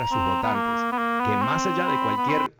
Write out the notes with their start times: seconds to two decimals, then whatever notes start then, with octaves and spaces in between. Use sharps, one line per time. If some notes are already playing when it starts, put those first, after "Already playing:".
Already playing: A#5
0.11 C4
0.43 B3
0.55 A#3
0.92 B3
0.98 A#3
1.20 B3
1.42 C4
1.86 B5
2.17 B3
2.29 C4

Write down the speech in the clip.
a sus votantes. Que más allá de cualquier